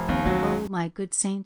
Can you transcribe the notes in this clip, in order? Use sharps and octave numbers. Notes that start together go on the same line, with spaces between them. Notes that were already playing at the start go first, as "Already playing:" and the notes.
Already playing: F1
D#2 C4
F#3 C#4